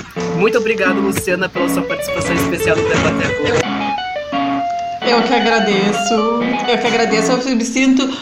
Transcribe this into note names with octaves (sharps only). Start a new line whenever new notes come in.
F3 B3 A4
D3 G#3 C#4
F3 G#3 C#4 B4
C#5
D5
C#5
D3 F3 A3 C#4 B4
A4
A4
B4
F3 A3 C#4 C#5
B4
B2 G#3 C#4 F#5
G#5
F#5
D5
B2 G#3 C#4 F5
A2 F#3 A3 F#5
G#5
F#5
G#5
F#5
G#5
F#5
D3 F3 B3 F#5
F5
F5
D5
F3 G#3 B3
G#5
F#5
F#5
F3 A3 C#4